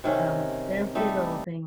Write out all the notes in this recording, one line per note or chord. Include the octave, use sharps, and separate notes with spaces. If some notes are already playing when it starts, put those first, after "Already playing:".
C3 D#3 C#4
G3 A3 D#4